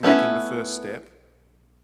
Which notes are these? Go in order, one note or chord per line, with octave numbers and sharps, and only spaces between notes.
A3 B3 C#4 E4